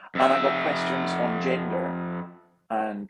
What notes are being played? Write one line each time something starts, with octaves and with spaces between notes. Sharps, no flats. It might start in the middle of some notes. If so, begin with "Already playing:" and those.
F2 E5